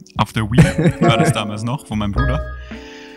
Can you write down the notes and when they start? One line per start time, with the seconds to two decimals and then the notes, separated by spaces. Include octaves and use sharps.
0.62 C#3 C#4
1.02 A#3 F4 C#5 E5 F5
2.16 B1 D#5 G#6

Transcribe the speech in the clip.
auf der Wii war das damals noch, von meinem Bruder.